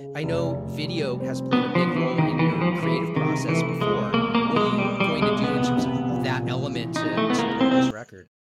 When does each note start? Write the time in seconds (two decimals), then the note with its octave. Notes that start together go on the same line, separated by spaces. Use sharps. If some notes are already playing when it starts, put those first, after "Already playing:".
Already playing: C#3
0.23 F1
0.56 F1
0.88 G3
1.20 C4
1.53 B3 D4
1.75 F3
1.86 B3
1.96 E3
2.18 C#2 D#3
2.39 E3
2.50 G3
2.61 F3
2.83 E3 G#3
3.15 C3 D#3
3.49 E3 A3
3.81 B1 G#3
4.13 B2 A#3
4.35 A#3
4.46 B2
4.56 G#3
4.78 G3 B3
5.00 G3
5.12 B1
5.22 G#3
5.43 C3 B3
5.76 C3
6.09 A#1
6.42 A#3
6.74 E3
6.96 D#4
7.06 E3
7.17 A3
7.30 B3
7.39 C#2 A#3
7.61 C4
7.71 C3 C4